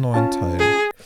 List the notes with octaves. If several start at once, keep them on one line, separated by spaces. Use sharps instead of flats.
C#4 F4 A5
G#4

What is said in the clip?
neuen Teil?